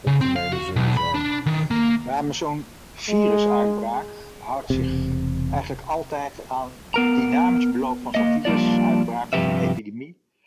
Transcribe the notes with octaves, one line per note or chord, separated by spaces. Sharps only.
C#3
C4
F5
F#4
B1
B5
D4
D#3
A#3
G#3
E1 C3
B3 A#4 A#5
A#3 D#5
F3 G3 A#3 D4 D5
G2 C3 F3 G4 B4 E5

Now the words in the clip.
op te nemen zullen zijn. Ja, maar zo'n virusuitbraak houdt zich eigenlijk altijd aan het dynamisch beloop van zo'n virusuitbraak, van zo'n epidemie.